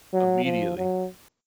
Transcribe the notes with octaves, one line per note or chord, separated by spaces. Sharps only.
F#3
F3
F#3